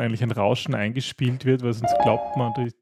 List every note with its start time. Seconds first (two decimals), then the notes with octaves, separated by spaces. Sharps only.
1.84 F5
1.92 D5
2.00 G#5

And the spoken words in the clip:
eigentlich ein Rauschen eingespielt wird, weil sonst glaubt man, die